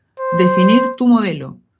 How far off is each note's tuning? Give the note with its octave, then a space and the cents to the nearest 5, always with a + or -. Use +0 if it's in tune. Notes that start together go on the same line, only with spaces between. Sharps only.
C5 -5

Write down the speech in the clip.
definir tu modelo.